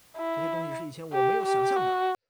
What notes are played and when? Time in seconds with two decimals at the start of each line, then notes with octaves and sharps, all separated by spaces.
0.17 E4
1.12 G4
1.45 G4
1.76 F#4